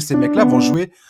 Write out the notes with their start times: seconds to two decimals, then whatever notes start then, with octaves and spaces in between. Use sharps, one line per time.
0.14 D4
0.37 B3
0.52 D4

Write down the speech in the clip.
ces mecs-là vont jouer